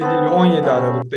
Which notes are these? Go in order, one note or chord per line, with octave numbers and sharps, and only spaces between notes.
B3 C4 A4
C#3 G3 C4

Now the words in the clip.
ediliyor 17 Aralık'ta